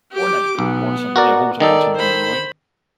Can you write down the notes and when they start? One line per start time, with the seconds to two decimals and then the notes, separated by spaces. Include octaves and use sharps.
0.12 G4 D6
0.59 B1 B3
1.16 F#4 A#4 D5
1.60 D#3 D#4 A4 D5
1.96 C5 B5